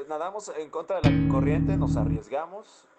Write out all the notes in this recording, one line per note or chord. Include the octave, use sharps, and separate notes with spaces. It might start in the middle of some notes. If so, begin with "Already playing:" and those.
E1 A2 D#3 C#4